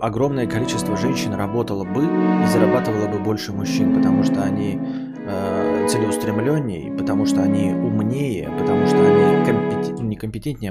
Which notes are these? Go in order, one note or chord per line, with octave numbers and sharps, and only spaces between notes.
D3 F#3 B3 E4
D3 F#3 A#3 D#4 F#4
C#3 E3 A3 C4
A#3 D#4 G#4 B4
A#2 F3 G#3 C#4
D3 F#3 B3 E4 G#4